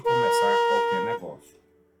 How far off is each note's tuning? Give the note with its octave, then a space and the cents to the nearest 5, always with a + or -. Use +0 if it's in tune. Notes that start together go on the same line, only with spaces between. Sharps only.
A#4 +20